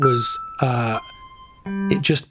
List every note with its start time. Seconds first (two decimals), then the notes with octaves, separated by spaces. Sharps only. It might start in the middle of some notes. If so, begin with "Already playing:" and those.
0.02 E6
0.94 C6
1.66 G3